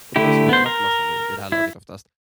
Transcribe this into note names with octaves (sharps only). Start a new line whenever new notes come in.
D3 A3 E4 G4
B3 C5
A#4
E4